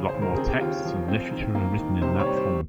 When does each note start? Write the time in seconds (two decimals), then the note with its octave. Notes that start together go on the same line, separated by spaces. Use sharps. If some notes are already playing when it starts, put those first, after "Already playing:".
Already playing: C#3 G#4
0.09 C5
0.14 D#2
0.22 A#4
0.35 C4 G#4
0.48 G4
0.61 D#2 F4
0.85 F3
1.08 C4
1.31 D#3
1.55 A#3
1.79 D#3
2.02 C3 C5
2.20 C#5
2.26 G3
2.37 C5